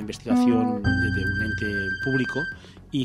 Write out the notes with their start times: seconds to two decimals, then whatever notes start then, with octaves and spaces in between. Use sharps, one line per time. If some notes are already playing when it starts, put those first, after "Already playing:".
0.30 B3
0.84 A#1 F#2 C4 G6